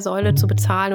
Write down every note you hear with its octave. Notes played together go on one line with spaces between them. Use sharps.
G2
C#3
G#2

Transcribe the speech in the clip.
Säule zu bezahlen.